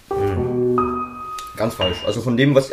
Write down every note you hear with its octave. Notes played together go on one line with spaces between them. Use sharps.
G4
B2
D#6
F7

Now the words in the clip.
Mh. Ganz falsch. Also von dem, was.